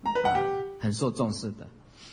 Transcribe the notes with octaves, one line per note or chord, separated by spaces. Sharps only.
A#5
B4
F#5
G4